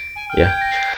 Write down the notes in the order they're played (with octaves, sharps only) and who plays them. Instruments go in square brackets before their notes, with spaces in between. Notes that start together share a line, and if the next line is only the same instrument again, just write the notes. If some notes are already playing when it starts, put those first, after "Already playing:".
Already playing: [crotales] D7
[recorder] G#5
[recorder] G5 [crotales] F6
[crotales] G6
G#6
A#6
C7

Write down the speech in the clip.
ya.